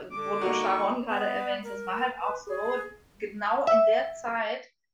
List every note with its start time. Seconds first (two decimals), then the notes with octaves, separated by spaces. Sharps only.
0.12 D3 D6
0.41 A#3 D#4 F#4 C#6
1.09 B3
1.63 A#4
2.21 B4
2.47 G#4
3.67 E5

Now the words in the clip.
wo du Sharon gerade erwähnst, es war halt auch so, genau in der Zeit